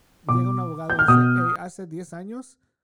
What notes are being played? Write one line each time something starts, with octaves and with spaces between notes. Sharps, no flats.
B2 D6
G6
F6
B2 D#6